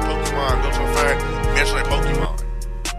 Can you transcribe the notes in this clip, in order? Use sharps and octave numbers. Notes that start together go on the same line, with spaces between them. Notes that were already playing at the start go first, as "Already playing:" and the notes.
Already playing: G#2 D#3 G4 A4
E2 B2 G#4 A#4
G#2 D#3
E2 C#3 E3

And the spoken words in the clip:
Pokemon. Go trying to find imaginary Pokemon.